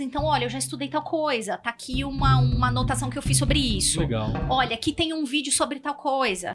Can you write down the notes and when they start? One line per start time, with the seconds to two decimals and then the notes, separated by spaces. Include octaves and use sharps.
0.18 C3
1.93 D3
2.19 D3
2.24 C3
2.52 A#2
2.82 A#2
3.25 C3
3.48 D3
3.70 D3
3.99 D3
4.28 D3
4.35 D#3
4.42 D3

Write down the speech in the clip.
Então, olha, eu já estudei tal coisa. Tá aqui uma, uma anotação que eu fiz sobre isso. Legal. Olha, aqui tem um vídeo sobre tal coisa.